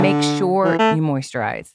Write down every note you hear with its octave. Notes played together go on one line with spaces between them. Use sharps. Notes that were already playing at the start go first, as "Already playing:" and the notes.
Already playing: D3
E3
A3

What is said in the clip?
make sure you moisturize.